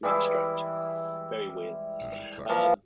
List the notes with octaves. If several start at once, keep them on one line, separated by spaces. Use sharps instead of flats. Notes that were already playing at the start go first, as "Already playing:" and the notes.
E3 G3 G#3 E4
E3 F3 A#4